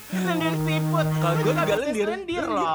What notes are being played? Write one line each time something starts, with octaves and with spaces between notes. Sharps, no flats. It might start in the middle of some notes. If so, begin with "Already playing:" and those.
F#3
F3
E3
D#3